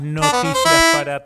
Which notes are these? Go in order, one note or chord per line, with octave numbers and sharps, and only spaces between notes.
D4
B3
C#4
C5
E4